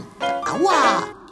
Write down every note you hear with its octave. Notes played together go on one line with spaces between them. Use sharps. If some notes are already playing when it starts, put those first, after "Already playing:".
C#4 F4 B4 F5 G7
D#3 D6
C#5
A4 B4 C#5 D#5 G#5
C4 E4 C#5 E5 G5 A#5
G#4